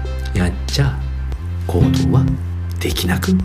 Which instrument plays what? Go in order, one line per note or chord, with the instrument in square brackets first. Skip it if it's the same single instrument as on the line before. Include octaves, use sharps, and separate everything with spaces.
[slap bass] C3 E3 C4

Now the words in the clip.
やっちゃ行動はできなく